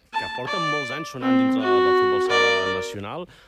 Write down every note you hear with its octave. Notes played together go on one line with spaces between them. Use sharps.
A5
D5
C4
F#4
A#4 D5